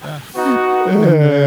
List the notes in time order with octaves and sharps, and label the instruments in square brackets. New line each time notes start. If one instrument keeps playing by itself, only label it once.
[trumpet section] B3 D#4 F#4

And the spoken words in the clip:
øh,